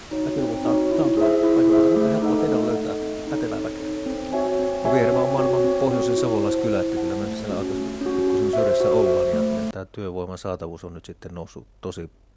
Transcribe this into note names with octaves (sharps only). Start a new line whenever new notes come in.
D#4 F#4 C#5
C4
D#4 F#4 C#5
E4
G#4 C5 E5
E4
G#4 C5 E5
A3
D#4 A4 D#5 F#5
A3
D#4 A4 D#5 F#5
C4
D#4 A4 C#5
C4
D#4 A4 C#5
C4
F#4 C#5 E5 G#5
C4
F#4 C#5 E5 G#5
C4
F#4 C#5
C4
F#4 C#5
E4
C5 F#5 A5
E4
C5 F#5 A5
A3
C#4 F#4
A3
C#4
F#4
F#4
C5 E5
F#4
C5 E5
A3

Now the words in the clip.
väkiluvultaan taantuva paikkakunta, kuinka helppoa teidän on löytää pätevää väkeä? No Vierimä on maailman pohjoisin savolaiskylä, että kyllä myös siellä aika pikkusen syrjässä ollaan ja, ja tämä työvoiman saatavuus on nyt sitten noussut tosi